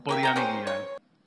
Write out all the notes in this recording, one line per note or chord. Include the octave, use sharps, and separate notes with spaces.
A#3 G4 E5
F#5 G5 A#5
C#4 G4 G#4 C5
C#5